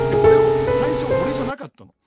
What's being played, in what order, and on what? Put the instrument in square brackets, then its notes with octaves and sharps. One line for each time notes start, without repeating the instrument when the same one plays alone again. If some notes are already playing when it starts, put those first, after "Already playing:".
Already playing: [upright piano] C3 G#4 A#4
G#4
A4
B4
C5